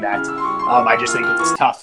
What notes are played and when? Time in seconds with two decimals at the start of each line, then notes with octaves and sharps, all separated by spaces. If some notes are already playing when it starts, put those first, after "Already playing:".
Already playing: G3 E4
0.12 C#3 F6
0.28 E6
0.38 C6
0.44 G3 C#6
0.59 C6
0.76 A#3 C#6
0.92 E6
1.08 F4 F6
1.23 F6
1.39 E3 C#6